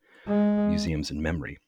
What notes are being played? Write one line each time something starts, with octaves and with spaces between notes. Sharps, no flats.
G#3